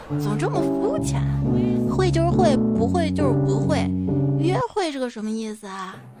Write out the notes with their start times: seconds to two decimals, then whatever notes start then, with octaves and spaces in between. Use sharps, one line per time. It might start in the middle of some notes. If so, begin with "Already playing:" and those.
0.10 D3
0.54 G3 C#4 E4
0.98 C#2
1.42 B2 A3 D4
1.86 C#2
2.30 B2 A3 D4
2.75 F#2
3.18 C#3 G3 D4
3.62 F#2
4.07 C#3 G3 D4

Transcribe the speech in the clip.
怎么这么肤浅？会就是会，不会就是不会。约会是个什么意思啊？